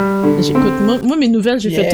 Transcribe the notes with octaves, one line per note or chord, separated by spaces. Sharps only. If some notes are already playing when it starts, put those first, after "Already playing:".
Already playing: G3
D3
C4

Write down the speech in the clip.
J'écoute, moi, moi, mes nouvelles, j'ai fait Yeah.